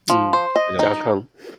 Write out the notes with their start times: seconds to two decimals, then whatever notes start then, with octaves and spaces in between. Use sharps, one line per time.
0.10 F3
0.33 C5
0.56 D#5
0.79 D#4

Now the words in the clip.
嗯，加康，